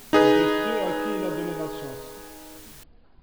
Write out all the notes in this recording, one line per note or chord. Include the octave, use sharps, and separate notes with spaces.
D#4 G#4 B4